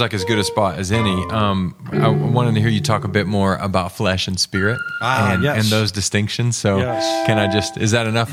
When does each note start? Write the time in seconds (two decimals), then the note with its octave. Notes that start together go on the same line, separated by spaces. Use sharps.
0.17 A#4
0.93 F2 D5 B5 C6
1.92 D3 G#3 F4 F#4
4.54 F6
6.88 E4 G5